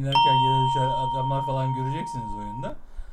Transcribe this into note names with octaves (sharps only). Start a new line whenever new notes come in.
A#5 G7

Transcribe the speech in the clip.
inerken yere düşen adamlar falan göreceksiniz oyunda.